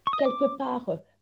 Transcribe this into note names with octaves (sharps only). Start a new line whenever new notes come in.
C#6
D#6
D#5
D6